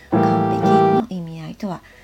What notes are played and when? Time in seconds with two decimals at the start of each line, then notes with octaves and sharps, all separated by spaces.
0.12 A2 E3 G3 A#3 G4
0.62 A2 E3 G3 A#3 G4